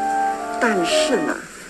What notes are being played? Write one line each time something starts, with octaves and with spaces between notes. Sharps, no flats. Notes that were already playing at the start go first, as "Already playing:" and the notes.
Already playing: A3 D4 G4 G5
F5
B3 D4 F#4 D#5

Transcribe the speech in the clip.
但是呢，